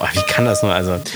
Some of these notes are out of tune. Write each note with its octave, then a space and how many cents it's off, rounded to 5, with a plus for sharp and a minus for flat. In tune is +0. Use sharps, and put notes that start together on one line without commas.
D#5 -25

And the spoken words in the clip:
Ach, wie kann das nur? Also,